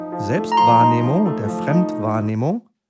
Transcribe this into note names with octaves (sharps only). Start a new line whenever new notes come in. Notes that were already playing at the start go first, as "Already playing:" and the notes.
Already playing: F3 D#4
F3
A3
A#5
F3 C6
D#4
F3
A3
F3
D#4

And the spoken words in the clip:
Selbstwahrnehmung und der Fremdwahrnehmung